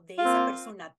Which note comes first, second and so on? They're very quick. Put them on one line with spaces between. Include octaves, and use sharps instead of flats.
F4 C4 A#3